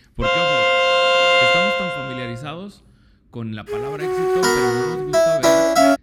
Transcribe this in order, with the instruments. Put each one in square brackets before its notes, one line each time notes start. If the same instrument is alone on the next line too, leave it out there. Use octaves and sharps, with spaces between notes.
[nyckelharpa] C5 F5
[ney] G#4
F#4
[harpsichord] B3 A#4
E4
[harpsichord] C#4 D4 E4 [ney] B4
[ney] C#4 [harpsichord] E5 F5